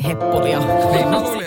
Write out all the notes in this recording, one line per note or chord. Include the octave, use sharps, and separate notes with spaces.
A2
F3
A2
D4
F3
A3
D4
D4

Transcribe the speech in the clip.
heppulia. Niin, mä luulin,